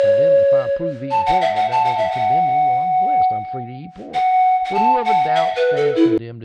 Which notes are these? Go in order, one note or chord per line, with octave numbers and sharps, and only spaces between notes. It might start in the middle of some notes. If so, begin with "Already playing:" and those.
Already playing: C#5
A5
F#5
E5
F#5
A5
F#5
E5
F#5
F#5
F#5
A5
F#5
E5
B4
A4
E4